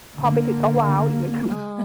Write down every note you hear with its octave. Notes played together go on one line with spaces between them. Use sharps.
D3 A#3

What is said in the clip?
พอไปถึงก็ว้าวอีกเหมือนกันอ๋อ